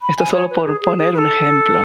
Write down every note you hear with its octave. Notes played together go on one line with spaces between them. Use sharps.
B5
G#5
C#5
B4
G#4
G#4
G#4
B4
A4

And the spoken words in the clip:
Esto solo por poner un ejemplo.